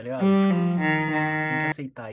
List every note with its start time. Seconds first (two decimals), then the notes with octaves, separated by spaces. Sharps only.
0.20 G3
0.50 F3
0.81 D#3
1.12 D#3